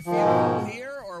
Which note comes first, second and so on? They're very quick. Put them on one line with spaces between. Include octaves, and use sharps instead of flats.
F3 D#3 G#3 G#2 B2